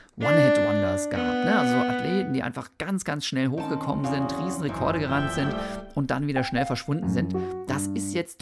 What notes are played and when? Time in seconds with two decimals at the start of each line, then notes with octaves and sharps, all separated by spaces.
0.22 D4
1.14 B3
3.58 D#3 C4 C#4 A5
4.04 E2 C#3 F#4 G#4 F5
4.69 G#1 F#2 E3 C#4 D#4 C5
5.06 A#2 F3 A4 E5 G5
5.41 G3 A3
6.36 G5
6.57 F5
7.02 F#2
7.34 F#4
7.67 G2